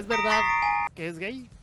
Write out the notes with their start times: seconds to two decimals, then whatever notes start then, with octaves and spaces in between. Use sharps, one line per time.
0.10 A#5 D#6 A#6 B6 C#7 D7
0.30 A#5 C#6 D#6 A6 B6 C7
0.49 D7
0.62 G#5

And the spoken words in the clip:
es verdad que es gay?